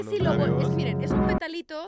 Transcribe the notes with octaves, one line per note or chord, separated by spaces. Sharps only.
F#2 C#3 F3 G#3
B1 B2 G#3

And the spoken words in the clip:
los lo voy- labios. Es que miren, es un petalito.